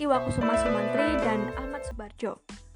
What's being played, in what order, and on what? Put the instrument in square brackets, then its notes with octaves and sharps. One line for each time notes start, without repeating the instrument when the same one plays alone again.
[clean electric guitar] B2 [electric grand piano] C5 E5
[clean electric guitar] A3 E4 [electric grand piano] D5
[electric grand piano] E5
[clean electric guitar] B2 [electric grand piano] B4 D5
[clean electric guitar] A3 E4
[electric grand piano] D5
[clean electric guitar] B2 [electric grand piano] A4 C5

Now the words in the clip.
Iwa Kusuma Sumantri, dan Ahmad Subarjo.